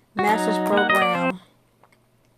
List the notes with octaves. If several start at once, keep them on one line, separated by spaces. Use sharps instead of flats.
F#4
F#3 D#4
A#3 F#5
D#5
D5
C4 C5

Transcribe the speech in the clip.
master's program.